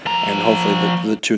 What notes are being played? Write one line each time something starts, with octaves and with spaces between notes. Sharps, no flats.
F3 A#5